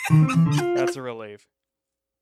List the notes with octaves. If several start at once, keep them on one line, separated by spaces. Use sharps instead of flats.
D#3
C4
E3
D3
F4